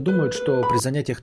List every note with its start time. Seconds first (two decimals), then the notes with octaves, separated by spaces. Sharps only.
0.08 B4
0.35 B4
0.63 B5